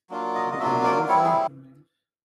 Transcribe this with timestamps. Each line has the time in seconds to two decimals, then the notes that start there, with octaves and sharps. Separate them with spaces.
0.10 F#3 A#3 D4 F4
0.35 D#5
0.51 D#5
0.59 F#3 A#3 D4 F4 E5
0.84 D5
1.08 G3 C4 E4 C#5
1.24 G#4